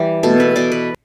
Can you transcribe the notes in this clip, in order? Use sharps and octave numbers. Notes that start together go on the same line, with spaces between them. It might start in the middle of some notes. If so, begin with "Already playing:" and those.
Already playing: E3 G3 G4
B2 A4
B4
B2 D5
B4